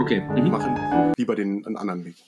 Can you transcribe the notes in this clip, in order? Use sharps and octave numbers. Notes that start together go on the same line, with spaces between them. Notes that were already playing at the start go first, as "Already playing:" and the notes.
Already playing: D3 A3 D4 A5
D3 G#3 D4
G#5
G#5
E3 B3 D4 F#5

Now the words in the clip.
Okay. Mhm. Mache lieber den einen anderen Weg.